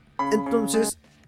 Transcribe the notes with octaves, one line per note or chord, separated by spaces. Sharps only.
C#3 B5
C#3
G#3